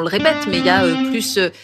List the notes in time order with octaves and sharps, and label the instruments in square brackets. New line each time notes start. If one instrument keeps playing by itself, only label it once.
[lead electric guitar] D4
C4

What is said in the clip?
le répète, mais il y a euh, plus